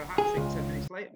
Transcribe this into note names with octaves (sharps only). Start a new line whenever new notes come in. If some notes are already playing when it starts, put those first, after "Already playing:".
G#4
C#2